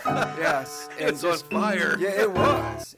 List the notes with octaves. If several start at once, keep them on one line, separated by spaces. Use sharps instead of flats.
D3 F#5 D#6
F#3 G#3 E7
D2 A2 C6 F7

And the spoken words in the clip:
yes, and It's on just- fire. yeah, it was.